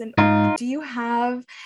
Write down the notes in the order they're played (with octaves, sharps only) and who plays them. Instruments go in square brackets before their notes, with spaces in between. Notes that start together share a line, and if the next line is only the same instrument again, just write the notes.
[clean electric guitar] G#2 D#4 F4